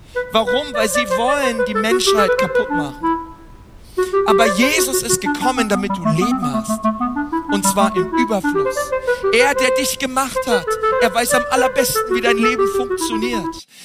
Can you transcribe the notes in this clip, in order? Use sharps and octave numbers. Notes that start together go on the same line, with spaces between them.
B4
B4
D5
C5
D5
C5
D5
C5
B4
A4
F#4
G4
A4
B4
C5
B4
D4
E4
F#4
G4
G4
C5
D5
C5
F#4
F#4
F#4
D4
D4
C4
B3
G3
A3
B3
C4
B3
A3
A3
A3
B3
D4
E4
D4
G3
A3
F#4
E4
D4
G4
C5
D5
C5
B4
G4
B4
C5
C5
B4
A4
A4
C5
B4
D5
B4
C5
B4
A4
F#4
G4
A4
G4
G4
F#4
E4
E4
F#4
E4
E4